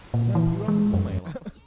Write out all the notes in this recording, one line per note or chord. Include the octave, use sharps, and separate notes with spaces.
A#2
E3
G#3
F#2